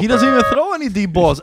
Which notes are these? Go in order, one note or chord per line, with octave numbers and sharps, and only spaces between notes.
C#5 D#5